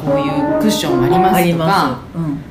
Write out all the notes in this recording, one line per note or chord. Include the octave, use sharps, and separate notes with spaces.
C#4
D4
D#4
F4
F#4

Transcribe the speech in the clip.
こういうクッションありゃんますとかあります、うん。